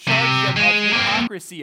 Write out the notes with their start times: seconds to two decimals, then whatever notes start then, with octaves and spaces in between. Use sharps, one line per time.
0.08 C3
0.57 G#3
0.93 A#3 C4